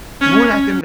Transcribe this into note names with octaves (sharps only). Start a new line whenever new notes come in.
C#4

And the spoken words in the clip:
مو نعتمد